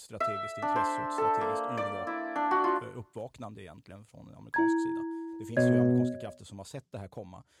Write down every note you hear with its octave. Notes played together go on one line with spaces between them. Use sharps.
E5
D4
C5
A4
A#3
D5
E4
D4
F#4
F4
E4 A#5 G#6
B2 C#5 D#5 G#6